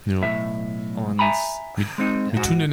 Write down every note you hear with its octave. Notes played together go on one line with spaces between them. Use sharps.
B1 A2 E5
E5 G#5 A#5 B5
G#3 C4 D#4
G#2 F#4